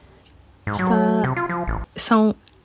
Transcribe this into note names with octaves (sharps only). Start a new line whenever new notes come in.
G#2
F#3
C3
F4
F3
A1